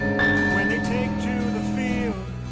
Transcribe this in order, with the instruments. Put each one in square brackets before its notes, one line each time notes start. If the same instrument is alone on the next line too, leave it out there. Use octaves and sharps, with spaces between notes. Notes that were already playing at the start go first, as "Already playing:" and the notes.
Already playing: [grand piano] G#2 G#3 C#4 A6
A6